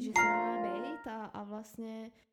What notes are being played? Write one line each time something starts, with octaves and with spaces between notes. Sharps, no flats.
A#1 A#2 F4 A#5 F6 C7